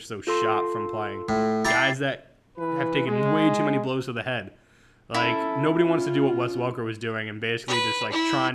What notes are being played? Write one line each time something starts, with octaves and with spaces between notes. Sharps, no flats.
F4 A4 C6
A2
E4 G4 A#5 A6 C7
E3 B4
G#3
C#4 E4 A4
C#4 F4
B4
E4